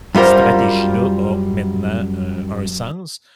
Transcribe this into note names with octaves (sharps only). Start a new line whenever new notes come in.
F#2 G3 F4 A#4 C5